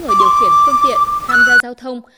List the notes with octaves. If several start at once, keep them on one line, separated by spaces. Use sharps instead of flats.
D6
C6
D6
E6
F#6